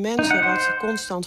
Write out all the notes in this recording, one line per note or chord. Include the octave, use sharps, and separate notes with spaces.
D#4
F#5
C5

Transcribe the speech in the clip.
mensen wat constant